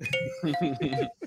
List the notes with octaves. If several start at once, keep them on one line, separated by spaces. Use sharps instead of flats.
D#7
C5 C#7 F7
F5
F5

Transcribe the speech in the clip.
would,